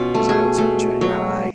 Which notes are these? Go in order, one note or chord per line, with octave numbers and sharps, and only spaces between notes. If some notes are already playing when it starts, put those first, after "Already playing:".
Already playing: B2 C#4 F4
A3
G#4
A3
F#3